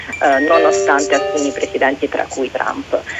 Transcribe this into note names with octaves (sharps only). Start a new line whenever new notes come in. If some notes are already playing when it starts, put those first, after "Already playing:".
D7
A#6
G4 D5 F5
G#4 D5 G5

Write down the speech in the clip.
uh, nonostante alcuni presidenti, tra cui Trump,